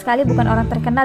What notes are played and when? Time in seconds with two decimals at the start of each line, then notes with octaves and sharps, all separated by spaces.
0.25 B1 E2 E3 A4
0.73 D#2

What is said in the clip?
sekali bukan orang terkenal